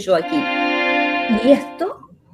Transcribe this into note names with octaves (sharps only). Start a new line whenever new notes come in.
C4 D4 F4 C5 F5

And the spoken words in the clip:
yo aquí. Y esto